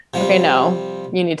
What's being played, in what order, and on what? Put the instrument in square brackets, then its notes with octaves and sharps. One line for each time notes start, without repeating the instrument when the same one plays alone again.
[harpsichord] C3 F3 G3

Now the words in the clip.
okay, no, you need